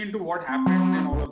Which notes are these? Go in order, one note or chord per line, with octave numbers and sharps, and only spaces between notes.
C4
F#3
C2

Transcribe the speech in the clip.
into what happened and all of